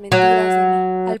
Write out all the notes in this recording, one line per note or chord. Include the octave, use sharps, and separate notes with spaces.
F#3